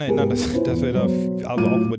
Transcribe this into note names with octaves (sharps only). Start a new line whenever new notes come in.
B1 G#2 G4 G#4 A#4
A#3 B3
C#4 E4 F4 B4 C5
E2
B2 F#3 C5
A2 F#3 F4 D6 D#7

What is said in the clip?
erinnern, dass, dass wir da also auch über